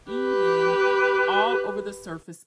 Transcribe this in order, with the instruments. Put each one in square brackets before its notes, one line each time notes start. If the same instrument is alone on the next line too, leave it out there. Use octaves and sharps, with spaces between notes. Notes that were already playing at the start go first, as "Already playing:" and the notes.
[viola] G4 B4